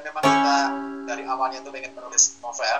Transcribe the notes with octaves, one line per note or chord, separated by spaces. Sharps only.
C#4 E4 G4 C#5